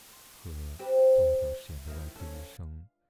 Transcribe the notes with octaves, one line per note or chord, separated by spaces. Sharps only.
C4 G4 B4
D#3 D#4 E4
C#4 A4